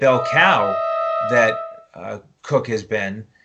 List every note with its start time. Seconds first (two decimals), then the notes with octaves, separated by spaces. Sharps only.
0.06 D#5 E5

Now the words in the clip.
bell cow that uh, Cook has been